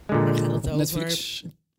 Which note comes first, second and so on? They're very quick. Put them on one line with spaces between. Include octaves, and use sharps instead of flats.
G#3 D3 A#2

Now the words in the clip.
Maar gaat het over Netflix.